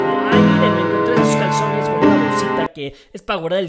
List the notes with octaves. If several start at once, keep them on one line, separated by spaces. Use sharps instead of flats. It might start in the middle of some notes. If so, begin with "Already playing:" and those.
Already playing: C3 G#3 D4 F4
G#2 E3 G#3
D3 A3 D4
C3 G#3 D4